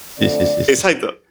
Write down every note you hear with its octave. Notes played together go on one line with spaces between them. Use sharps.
F2 D3 A3 C4 D5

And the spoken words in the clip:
Sí, sí, sí. Exacto.